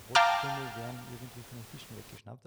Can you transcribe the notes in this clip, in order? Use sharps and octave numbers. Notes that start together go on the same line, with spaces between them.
F5 G5 A5 A#5 D6 F6